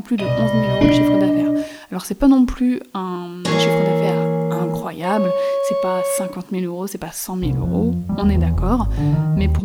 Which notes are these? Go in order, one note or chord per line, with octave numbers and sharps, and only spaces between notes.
C2 B2 G3 D#5
D4
E3 A#3 G#4 C#5
C#5
C2
F2
G3
D#2
E2
F1
G#1
D3
D#3
D#2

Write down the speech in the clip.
plus de 11 000 euros de chiffre d'affaires. Alors c'est pas non plus un chiffre d'affaires incroyable, c'est pas 50 000 euros, c'est pas 100 000 euros, on est d'accord, mais pour